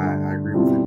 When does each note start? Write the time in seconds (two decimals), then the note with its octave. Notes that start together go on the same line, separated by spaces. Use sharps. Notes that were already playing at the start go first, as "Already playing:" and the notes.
Already playing: G2 D3 A3
0.54 B2 G3 C4 E4